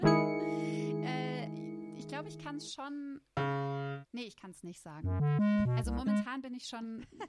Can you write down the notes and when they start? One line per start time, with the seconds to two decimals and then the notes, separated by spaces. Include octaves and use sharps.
0.03 D#3 G#3 E4 G#4 C#7
3.37 C#3
5.04 F#2
5.20 D3
5.39 G#3
5.65 B2
5.84 C2
6.07 G#3